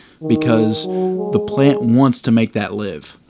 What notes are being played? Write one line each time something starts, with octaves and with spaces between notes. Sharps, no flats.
D#3
F#3
G#3
G#3